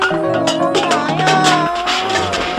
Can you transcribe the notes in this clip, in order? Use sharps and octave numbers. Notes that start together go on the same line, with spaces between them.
E3 D#5
C#5
E5
A#3 C#4 D#5
D#5
E3 C#5 E5
A#3 C#4
D#3
G3 B3 D#4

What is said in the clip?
มอยู่ตรงไหนอะ